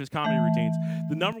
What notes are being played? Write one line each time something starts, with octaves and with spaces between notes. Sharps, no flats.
E3 A3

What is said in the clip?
his comedy routines. The number